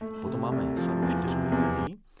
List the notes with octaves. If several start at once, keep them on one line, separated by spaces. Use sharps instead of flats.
A3
C3
C2
F3
E2
C3
E2